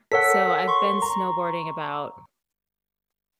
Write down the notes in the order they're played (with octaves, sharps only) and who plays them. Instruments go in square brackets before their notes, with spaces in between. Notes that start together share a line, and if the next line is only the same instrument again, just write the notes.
[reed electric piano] A4 A#4 C#5 [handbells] F#5 E6 B6
[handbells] C6 C#6
[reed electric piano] A#5